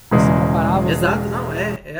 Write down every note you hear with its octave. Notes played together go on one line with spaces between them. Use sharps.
E1 E2 C#3 G#3